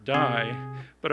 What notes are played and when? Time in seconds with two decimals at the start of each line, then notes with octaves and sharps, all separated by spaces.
0.14 C3 G#4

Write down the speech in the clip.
die. But